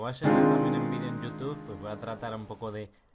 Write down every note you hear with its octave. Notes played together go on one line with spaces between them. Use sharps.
D#3 G#3 C4 D4 D#4 F4